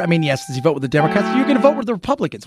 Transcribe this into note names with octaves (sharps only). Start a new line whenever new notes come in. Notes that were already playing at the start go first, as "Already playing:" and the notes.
Already playing: G5
F#3 A3 E4 G5